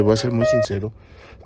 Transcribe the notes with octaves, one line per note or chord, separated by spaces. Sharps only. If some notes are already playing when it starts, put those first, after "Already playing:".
Already playing: C#5
D#5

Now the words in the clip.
voy a ser muy sincero.